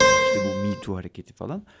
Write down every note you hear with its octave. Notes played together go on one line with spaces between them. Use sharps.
C5